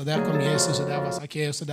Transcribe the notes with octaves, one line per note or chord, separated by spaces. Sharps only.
D2 C#3 F#3 A#3 D#4 G#4
A4
F4
F2 C#3 F3 F#4
F2 C#3 F3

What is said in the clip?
og Der kom Jesus, og der var Sakkeus.